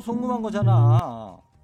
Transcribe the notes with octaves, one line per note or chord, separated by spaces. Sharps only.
A3
A#2